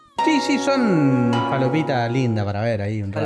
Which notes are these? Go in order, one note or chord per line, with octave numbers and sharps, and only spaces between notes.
B2 C#4 A#5
A#2 B5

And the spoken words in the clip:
Sí, sí, son falopita linda para ver ahí un rato.